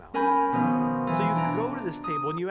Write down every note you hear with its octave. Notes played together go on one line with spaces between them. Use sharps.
C#4 A#4 G#5 B5 G6
B2 D#3 F3 C5 F5
E3
D4 A#5
D#6